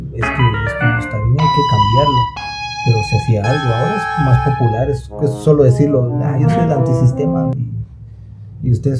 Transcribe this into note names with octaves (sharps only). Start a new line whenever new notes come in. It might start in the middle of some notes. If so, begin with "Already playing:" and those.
A3 C#4 G#4
B5
A#4
D5
A#3 D4 F#5
C5
B5
G#5
A4 G5 G#5
G#2
G#3
D3
A#3
E3
C4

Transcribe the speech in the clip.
es que esto no está bien, hay que cambiarlo pero se hacía algo. Ahora es más popular, es, solo decirlo, ah, yo soy el antisistema y, y, ustedes